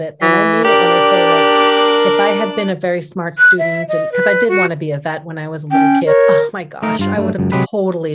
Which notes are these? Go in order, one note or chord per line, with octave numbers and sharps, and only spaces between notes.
E3
D4 G4 A#4 D5 F#6
F#6
E5
D#5
B4
F#4
C#4 G5
A#4 C#5
A3 D#4 A#4
G2 F4
G2 A3
C#2 F#2
C3 F#3 G#3 G4 B4